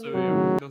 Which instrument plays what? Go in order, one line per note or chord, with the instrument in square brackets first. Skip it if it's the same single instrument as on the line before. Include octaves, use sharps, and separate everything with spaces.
[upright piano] C3 [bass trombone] F#3
[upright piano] D#3
A2 C#3